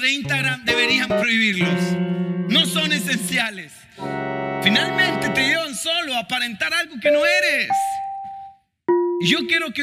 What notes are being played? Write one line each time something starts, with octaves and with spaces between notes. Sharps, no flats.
C#3
D#4 F#4 G4 A#4
G#3
G3 F#4 A4 D#5
F3 F#3
C#2 F#3 G4 E5 F#5 A#5
D5
G5
F4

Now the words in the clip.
de Instagram deberían prohibirlos. No son esenciales. Finalmente te llevan solo a aparentar algo que no eres. Y yo quiero que